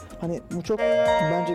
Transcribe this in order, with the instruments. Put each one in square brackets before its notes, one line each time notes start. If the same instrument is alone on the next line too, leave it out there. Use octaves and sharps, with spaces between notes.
[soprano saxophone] A#3 [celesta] C#5 D#5
[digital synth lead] A#5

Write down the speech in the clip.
hani bu çok bence